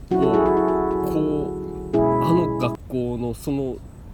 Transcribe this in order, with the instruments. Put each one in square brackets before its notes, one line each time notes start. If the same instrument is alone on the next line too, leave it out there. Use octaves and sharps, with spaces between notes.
[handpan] F#3 C#4 E4 F#4
F#4 A4
E4 G#4
F#4
E4
F#4
F#4
D3 F#3 C#4 E4
B2 G#3 C#4 E4 G#4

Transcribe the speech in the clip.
をこうあの学校のその